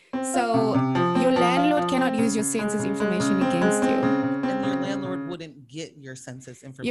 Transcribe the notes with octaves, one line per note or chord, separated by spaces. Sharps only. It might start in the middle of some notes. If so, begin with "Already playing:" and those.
C4
F4
C3
C3
F3
C4
F3
F4
F3
C4
C#3
C#3
G#3
C#3
G#3
C#3
C4
G#3
C4
C#3
C#3
C4
C#3
C#3
C#3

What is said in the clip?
So your landlord cannot use your census information against you. And your landlord wouldn't get your census information.